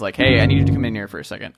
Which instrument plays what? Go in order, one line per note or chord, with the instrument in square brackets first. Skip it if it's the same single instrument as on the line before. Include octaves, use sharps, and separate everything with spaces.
[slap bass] D4
A1 G2 D3 C#4